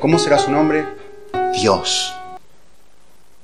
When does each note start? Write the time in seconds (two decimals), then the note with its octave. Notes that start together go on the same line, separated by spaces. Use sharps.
0.12 G#4
0.37 G4
1.34 F#4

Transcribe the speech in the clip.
¿Cómo será su nombre? Dios.